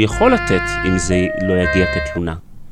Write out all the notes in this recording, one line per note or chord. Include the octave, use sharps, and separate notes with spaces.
G#1 F4
D#5
C#2 C5